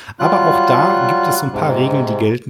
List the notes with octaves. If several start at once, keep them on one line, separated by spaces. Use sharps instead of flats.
F#3 G3 F4 F#6
G#2 C3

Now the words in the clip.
Aber auch da gibt es so ein paar Regeln, die gelten.